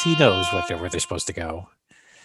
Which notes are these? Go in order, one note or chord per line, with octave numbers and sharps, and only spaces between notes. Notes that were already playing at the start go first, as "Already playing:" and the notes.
Already playing: F4